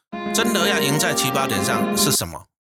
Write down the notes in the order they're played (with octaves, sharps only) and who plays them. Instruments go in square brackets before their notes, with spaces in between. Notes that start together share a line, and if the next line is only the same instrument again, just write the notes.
[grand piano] G#3 [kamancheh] F4
[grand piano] G#3
G3 A#3
[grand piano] A#3 C#4 [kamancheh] A#4
[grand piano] G3 A#3
A#3 C#4
C#4 F4
[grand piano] A#3 C#4 [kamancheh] G4
[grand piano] G#3 C4
[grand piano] G#3 C4 [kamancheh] F4
[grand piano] G3 A#3
G#3
G3